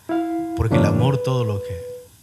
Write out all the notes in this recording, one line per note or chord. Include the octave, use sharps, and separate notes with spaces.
E4 F5
F#2 C#3 E3 A#3 C#4 D4
B4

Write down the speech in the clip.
porque el amor todo lo que,